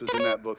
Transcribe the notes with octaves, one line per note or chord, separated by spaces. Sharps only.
B4
A#4
C#5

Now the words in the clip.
was in that book,